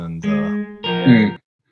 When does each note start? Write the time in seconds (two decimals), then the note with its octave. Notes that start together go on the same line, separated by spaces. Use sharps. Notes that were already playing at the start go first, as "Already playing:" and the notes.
0.24 G#3
0.84 F3 A#4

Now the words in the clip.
and uh, yeah, Mm.